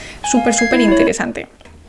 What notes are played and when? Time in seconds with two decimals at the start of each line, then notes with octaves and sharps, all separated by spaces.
0.24 G#5
0.37 F5
0.58 G#6 C7
0.73 E4
0.88 E4 C#5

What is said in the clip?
Súper, súper interesante.